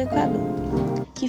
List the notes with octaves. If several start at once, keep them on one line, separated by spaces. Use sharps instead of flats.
D#5
D2 C3 F3 G#3 F5
C2 C3 D#3 G3 A#3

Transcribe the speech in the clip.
Equador que